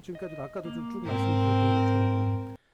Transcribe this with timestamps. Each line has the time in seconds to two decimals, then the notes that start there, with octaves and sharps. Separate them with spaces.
0.15 D#5
0.65 A#3
1.05 G#2 C4 A#4